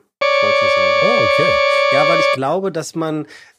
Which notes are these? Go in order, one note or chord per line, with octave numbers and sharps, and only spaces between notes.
C#5 D5